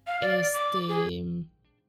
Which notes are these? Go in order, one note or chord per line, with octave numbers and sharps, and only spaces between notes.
F5
D5
D6
G#4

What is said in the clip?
este,